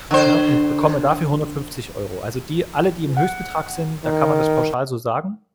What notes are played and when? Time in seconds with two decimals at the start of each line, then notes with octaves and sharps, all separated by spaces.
0.11 D3 C5
3.17 F#5
4.04 D#3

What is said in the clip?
ne, und bekomme dafür 150 Euro. Also die, alle, die im Höchstbetrag sind, da kann man das pauschal so sagen,